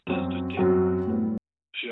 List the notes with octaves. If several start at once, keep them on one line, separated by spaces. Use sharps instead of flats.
F#2 F#3 C4 F#4
F#2 F#3 C4 F#4
A2 G3 B3 F#4